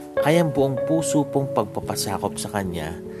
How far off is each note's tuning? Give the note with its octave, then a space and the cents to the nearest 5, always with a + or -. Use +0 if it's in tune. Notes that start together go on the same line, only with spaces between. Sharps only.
C#5 -30
C#5 +5